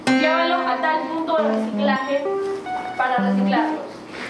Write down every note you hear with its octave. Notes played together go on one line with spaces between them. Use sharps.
C4
A3
G#3
A#6
G4
F#5
G3
D#4